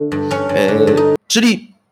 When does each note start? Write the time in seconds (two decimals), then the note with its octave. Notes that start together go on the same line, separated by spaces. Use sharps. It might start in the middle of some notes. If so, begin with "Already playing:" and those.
Already playing: D3 A3
0.12 G2
0.31 G2 C#4
0.49 G2
0.68 D3
0.87 G2
0.97 D#4